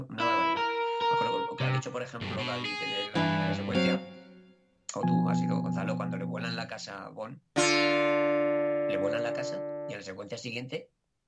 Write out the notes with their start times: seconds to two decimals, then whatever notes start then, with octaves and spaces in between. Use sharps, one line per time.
0.20 E4
0.57 A#4
1.02 A#4
1.61 C3
2.21 B1 G2
2.39 B2
2.65 G#4
3.15 G2 E3 D4 E4
3.75 F#3 C4 F5
5.03 B2 F3 B3 G#5
7.56 D3 F4